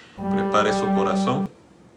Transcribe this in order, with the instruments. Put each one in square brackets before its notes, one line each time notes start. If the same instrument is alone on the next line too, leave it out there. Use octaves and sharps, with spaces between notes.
[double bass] G3